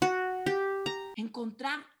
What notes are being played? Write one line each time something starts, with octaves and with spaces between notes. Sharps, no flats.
F#4
G4
A#5